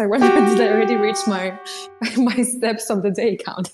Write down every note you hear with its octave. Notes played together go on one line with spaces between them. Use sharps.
F#4 G4 G5